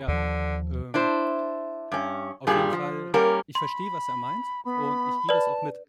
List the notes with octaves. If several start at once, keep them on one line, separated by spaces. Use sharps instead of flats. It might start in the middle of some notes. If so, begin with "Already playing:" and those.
D#2 D3 F3
D4 E4 C5
G2 C#4
G2 A#2 G3 G#4
F3
G3 A#3 C#4 A#4
B5 C6
B3 B5
B4 D5 A5